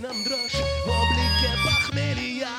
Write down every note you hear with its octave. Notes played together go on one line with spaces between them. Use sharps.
C#7
C#5
A#5
G#6
D6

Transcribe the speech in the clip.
нам дрожь. В облике похмелья